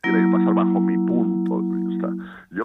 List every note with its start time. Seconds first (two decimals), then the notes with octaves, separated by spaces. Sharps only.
0.04 F#3 A#3 E4